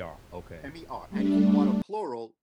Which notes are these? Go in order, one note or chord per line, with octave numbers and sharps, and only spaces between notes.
G3 A3 D4